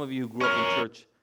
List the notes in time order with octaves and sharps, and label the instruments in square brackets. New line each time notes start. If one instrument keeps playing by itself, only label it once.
[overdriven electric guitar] C#4 A#4 [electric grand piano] C#6 F6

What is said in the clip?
of you who grew up in church